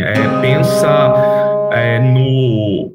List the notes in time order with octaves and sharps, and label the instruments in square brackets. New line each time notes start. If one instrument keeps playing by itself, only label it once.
[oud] C#3 G3 G#4 [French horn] G#3 [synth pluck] C4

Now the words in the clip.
É, pensa é, no.